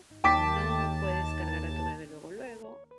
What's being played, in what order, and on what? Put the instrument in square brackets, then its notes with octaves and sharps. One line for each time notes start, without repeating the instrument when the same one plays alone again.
[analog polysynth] D#2 A5 [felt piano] G5 D6 B6